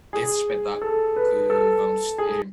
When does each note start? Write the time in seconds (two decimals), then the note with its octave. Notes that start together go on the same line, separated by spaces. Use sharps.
0.13 G#4
0.82 A4
1.16 B4
1.50 A4
2.18 G#4